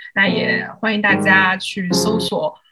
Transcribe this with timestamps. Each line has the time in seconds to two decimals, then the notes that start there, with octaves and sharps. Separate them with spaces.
0.27 B2 F#3 A3
1.09 G#2 D#3 G3
1.90 F#2 C#3 F3 C5